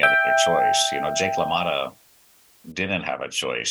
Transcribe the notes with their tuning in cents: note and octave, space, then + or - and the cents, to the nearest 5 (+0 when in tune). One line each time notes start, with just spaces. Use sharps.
E5 +0 G5 +10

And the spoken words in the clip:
other choice. You know, Jake LaMotta didn't have a choice.